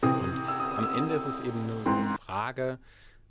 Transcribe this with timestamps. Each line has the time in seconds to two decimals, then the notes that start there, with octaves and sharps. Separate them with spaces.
0.03 C3 E3 C4 D#6
0.48 E6
0.60 D#6
0.71 D#6
0.83 E6
0.94 D#6
1.86 G#2 E3 C4 C6